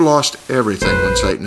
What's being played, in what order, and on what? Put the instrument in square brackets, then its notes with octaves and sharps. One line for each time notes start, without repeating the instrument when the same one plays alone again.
[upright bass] A#1 F2 [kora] B4 C5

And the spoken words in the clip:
lost everything when Satan